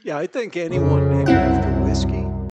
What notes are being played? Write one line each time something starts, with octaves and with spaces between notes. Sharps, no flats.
F2 C#3
C2 F#2 C4 E4 F#5